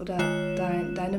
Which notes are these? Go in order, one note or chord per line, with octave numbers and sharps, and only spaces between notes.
D#3 G#3 F4 C#5 F#6 E7